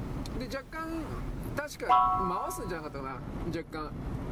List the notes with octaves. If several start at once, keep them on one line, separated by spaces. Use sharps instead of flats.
F#5 B5 C#6 E6